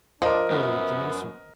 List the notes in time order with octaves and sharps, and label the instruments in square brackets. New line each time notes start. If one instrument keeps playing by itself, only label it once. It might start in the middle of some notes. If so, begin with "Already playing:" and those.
[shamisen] F3 [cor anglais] D4 [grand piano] A#4 D#5
[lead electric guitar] F#2 [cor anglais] B3